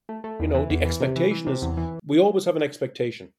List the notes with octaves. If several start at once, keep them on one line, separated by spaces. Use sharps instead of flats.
A3
A3
E2
E3
E2
E3
C3
E3
E3
C3
E2
E3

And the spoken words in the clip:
you know, the expectation is we always have an expectation.